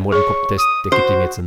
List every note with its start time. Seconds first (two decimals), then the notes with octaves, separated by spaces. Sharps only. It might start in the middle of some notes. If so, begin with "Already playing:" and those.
0.12 G#4 C#5 C#6
0.58 D#6
0.92 F#4 C5